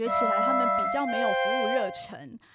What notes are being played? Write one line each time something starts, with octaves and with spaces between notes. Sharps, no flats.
G3 E5 F5
C5 G5